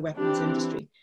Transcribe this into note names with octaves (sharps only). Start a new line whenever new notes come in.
E3 C4 D4 G4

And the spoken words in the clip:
weapons industry.